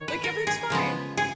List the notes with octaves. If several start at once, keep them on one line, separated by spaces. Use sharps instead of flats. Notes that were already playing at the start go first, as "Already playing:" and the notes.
Already playing: D#3 C#5
B4
A#4
G#4
C#3 F3 G#3 B3
G#4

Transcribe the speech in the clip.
Like everything's fine.